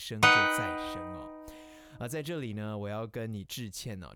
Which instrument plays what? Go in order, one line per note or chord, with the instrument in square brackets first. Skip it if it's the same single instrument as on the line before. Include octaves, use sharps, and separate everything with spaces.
[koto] D#4 B4 F#5 G5